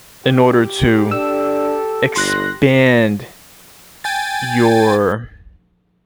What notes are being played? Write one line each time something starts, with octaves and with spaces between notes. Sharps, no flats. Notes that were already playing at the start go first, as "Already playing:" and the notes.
G4
D4 A4 E6
G1 C6 F#6 A#6
G5 G#5 A6